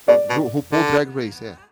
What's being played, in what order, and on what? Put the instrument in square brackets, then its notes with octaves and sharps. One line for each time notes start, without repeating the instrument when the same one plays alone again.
[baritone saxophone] B2 [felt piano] D5
[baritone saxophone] B2
D3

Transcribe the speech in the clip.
RuPaul Drag Race, é.